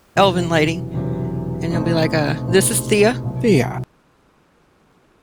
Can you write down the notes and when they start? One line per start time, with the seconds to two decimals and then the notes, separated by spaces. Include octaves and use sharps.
0.16 E1 E2 C3 F#3
0.93 E1 E2 C3 F#3
1.70 C2 B2 A3 C4 D#4
2.47 C2 B2 A3 C4 D#4
3.23 C2 B2 F#3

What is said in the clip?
elven lady, and he'll be like, uh, "This is Thea. Thea.